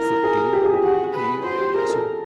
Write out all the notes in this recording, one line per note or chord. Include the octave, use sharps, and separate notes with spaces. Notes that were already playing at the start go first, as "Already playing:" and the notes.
Already playing: E4 A#4
G#4
G4
G#4
G4
F#4
B4
F#4 C5
G4
G#4 A#4
A4